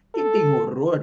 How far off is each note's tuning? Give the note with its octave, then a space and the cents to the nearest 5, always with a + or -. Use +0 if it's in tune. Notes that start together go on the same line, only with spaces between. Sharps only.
A4 +0